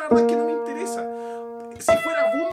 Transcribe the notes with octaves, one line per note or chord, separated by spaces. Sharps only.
A#3
E5